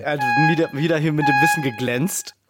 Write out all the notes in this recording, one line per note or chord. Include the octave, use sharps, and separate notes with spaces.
G#5
G#5